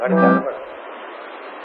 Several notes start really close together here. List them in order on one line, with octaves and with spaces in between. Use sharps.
F#3 E3 G4 C4 G#3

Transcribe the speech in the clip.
వాడు కనపడదు.